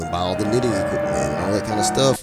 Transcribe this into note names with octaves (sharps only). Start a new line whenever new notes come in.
F1 F5
D#5
D#2 D#3 G3
D#5
C#5
F1 D5
D5
D#2 D#3 G3
D#5
G#1 D5
G#2 F3 F#5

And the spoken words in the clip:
and buy all the knitting equipment and all that kind of stuff,